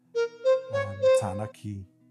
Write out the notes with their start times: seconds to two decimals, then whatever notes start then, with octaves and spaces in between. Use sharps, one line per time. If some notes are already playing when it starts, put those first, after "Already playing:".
0.15 A#4
0.44 C5
0.73 C#5
1.02 C5